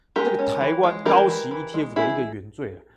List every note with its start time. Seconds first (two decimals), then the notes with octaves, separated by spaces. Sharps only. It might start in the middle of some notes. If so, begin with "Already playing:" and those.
0.16 G#3 G4 A#4
0.39 C#4
0.61 E3
0.83 G#3
1.05 E3 G4 A#4
1.29 E3
1.51 E3
1.74 G#3
1.96 E3 E4 G#4